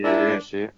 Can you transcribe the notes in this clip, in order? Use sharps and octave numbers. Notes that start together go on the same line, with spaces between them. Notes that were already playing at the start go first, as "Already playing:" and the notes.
A#2 D4 E4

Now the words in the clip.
E... Eh sì.